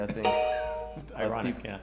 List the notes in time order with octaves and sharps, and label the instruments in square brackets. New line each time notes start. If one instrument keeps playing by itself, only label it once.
[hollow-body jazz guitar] A#4 D#5 F#5